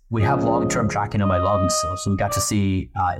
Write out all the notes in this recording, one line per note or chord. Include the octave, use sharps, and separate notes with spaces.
C#2 C#3 F3 D#5
D#5
D5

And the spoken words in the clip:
We have long term tracking of my lungs, so, so we got to see uh,